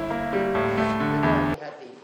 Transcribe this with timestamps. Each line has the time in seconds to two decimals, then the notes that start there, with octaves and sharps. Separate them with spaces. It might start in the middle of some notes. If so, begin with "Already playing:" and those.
Already playing: G1 E4
0.10 A#3
0.33 G3
0.55 A2
0.77 A3
1.00 D3
1.23 E2